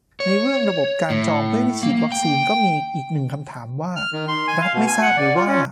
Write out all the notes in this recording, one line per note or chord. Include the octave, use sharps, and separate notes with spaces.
C#5
A2
A#3
G5
F6
D#3
C6
G#5
F5
B2
G#5
F#5
D5
F4
C#4